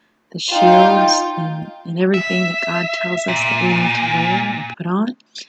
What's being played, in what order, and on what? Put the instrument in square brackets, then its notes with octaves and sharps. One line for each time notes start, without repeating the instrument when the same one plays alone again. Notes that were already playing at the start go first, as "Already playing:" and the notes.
[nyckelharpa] D#4 [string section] F4 [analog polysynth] G5
[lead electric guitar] E5
A#2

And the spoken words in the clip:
the shields and, and everything that God tells us that we need to wear and put on.